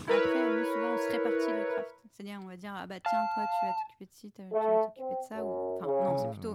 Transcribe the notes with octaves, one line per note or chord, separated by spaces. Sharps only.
E4 A#4 B4 C#5
F5 A5
A3
C4
F#2
C#3